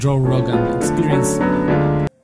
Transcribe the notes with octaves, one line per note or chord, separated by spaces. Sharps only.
A2 F3 A3 C#4
A2 F3 G#3 B3 F4
D3 F3 A3
D3 F#3 A3 C#4 F#4
F#2 D3 F#3 B3
D2 D3 G#3 D4 F4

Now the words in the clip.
Joe Rogan Experience